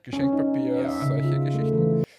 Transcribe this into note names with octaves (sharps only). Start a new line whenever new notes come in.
C#4
D#4
E5
C#3
F4
A3
E3